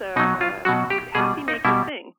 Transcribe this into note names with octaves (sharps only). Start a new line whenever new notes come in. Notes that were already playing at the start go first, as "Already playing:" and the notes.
B2 F#3 D#4
F4
B2 F#3 F#4
G4
B2 G3 G#4
D#4
B2 G3 E4